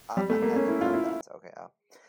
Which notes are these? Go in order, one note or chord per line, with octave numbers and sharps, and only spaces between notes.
G3
A3
A#3
C#4
E4
F4
E4